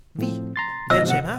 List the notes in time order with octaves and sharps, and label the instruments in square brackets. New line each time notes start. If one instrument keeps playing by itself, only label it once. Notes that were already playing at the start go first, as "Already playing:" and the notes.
[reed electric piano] A2 F3 C4
A#5 C6 A6
[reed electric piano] G#2 B2 F3 [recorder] D#5 [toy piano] E6
[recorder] F#5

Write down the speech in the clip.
Wie? Benzema?